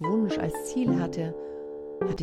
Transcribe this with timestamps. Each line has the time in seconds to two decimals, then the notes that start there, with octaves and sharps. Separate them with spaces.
0.04 D2 B5
0.31 D#4
0.54 A5
0.86 D3 C4 F4
2.01 B2 F#3 G4 G#4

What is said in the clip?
Wunsch, als Ziel hatte, hatte